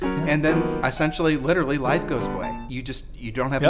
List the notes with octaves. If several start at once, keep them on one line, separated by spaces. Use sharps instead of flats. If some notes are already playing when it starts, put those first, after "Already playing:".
F#3 C#4 A#4
D#3 F3 F#3 A#3 B3 D#4
F#5
D3 F3 G#3
D3 G3 B3
A#2 A5